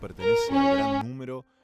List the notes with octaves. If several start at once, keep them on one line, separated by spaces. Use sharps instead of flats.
A#4
C#4